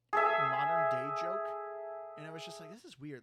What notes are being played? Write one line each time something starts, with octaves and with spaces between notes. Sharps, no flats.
G#4 A4 E5